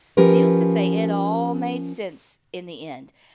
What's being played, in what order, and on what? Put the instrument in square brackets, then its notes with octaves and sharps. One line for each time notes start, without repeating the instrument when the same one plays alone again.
[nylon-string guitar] F3 C#4 G4 A#4 B4